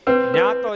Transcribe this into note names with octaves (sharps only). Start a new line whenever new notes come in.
C4 B4
B4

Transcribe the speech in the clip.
ત્યાં તો